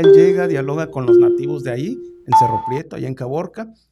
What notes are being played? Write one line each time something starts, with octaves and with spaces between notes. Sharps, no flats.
G4
F4
A5